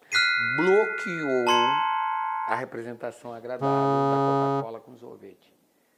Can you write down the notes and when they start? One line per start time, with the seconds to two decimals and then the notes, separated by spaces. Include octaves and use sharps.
0.12 F6 F#6 B6 C7 D#7
1.47 A5 A#5 C6 G#6 C#7
3.61 C#3